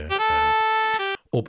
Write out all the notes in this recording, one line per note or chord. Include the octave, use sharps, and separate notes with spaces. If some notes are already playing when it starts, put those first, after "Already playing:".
G4
A4
G4